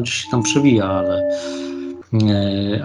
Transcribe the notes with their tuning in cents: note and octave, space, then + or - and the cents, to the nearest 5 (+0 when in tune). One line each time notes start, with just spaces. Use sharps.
D#4 +0 A5 -5
C#4 +0 D5 +0
C#4 -20 F4 +10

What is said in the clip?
gdzieś się tam przewija, ale, e,